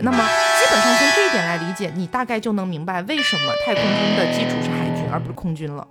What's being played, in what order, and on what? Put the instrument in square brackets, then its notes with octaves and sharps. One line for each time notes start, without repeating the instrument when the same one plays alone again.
[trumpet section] E4 F#4 G4 E5 G#5 A5
[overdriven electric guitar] D5
B2 E3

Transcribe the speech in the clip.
那么基本上从这一点来理解，你大概就能明白为什么太空军的基础是海军而不是空军了。